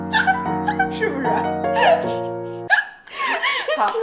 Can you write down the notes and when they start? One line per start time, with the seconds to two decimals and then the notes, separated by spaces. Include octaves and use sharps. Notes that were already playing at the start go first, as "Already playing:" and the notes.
Already playing: F#2 D#3 A#3
0.34 B5
0.45 F#2 D#3 A#3 F#5 A#5
1.24 F#2 D#3 A#3 F#5 A#5
1.44 D#5 F#5
1.64 C#5 F5
1.83 B4 D#5
2.03 A#2 F3 A#3 A#4 C#5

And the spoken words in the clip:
是不是？好，